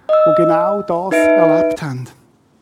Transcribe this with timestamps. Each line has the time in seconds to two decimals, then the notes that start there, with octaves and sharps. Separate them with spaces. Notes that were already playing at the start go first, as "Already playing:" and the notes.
0.09 D#5 E6
1.11 D#4 B4 E5 D7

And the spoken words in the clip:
die genau das erlebt haben.